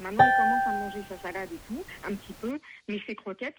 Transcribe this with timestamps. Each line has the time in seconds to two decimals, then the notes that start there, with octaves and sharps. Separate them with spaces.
0.19 G5 A6